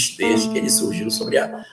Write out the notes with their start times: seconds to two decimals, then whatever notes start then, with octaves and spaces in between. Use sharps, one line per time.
0.22 A#3
0.33 A3